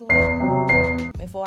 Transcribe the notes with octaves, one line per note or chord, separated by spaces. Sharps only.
E2 C7
C3 F#3
E2 C7